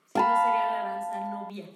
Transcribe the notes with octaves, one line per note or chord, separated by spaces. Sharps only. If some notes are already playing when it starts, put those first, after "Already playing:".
F5 A5 B5